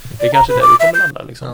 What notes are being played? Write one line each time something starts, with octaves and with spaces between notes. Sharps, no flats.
D5
A#5
B4
D6
E5
G6